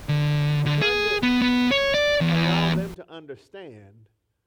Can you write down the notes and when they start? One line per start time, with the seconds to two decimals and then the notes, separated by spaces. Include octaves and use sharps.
0.09 D3
0.66 D3
0.82 G#4
1.23 B3
1.41 B3
1.71 C#5
1.94 D5
2.21 E2